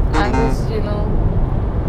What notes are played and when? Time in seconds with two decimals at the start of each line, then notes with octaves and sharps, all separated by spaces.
0.14 D#3
0.23 B2
0.32 C3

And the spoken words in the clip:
angličtinu.